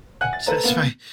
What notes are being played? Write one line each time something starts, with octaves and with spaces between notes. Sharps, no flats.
F#5 G#5 F#6
A6
A4 B4 C5 A#5
A#3 B3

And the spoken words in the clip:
So spi-